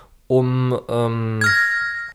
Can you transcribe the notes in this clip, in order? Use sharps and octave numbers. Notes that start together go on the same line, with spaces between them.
F6 G#6 A#6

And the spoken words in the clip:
um, ähm,